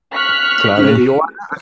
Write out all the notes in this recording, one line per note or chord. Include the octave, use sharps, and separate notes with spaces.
C#6 F6 F#6 B6